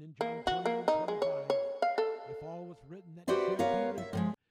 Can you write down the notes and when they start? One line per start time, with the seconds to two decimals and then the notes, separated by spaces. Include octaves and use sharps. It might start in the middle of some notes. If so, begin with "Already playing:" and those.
0.21 A#3
0.47 F#4
0.66 A#3
0.88 D#4
1.08 G#3
1.22 C#5
1.50 C#5
1.82 F5
1.98 A4
3.27 F#4 G4 B4 C5 D5 E5
3.59 B3 A#4 B4 C#5 F5
3.98 E5
4.13 A2 F3 G#3